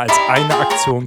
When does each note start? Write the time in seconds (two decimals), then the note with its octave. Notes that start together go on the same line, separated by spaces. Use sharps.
0.08 D#4 E4 G4 D5
0.36 A4
0.50 F4 G#4 G5
0.70 A#4 C#5 A#5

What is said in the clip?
als eine Aktion